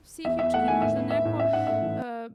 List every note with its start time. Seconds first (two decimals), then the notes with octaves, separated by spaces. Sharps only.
0.25 E2 E5
0.39 E2 E5
0.54 A3 F#5
0.67 D#3 G#5
0.82 A2 E5
0.96 B3
1.10 B3 E5
1.25 A2
1.39 C#4 E5
1.53 G#2 F#5
1.67 A3 E5
1.82 E3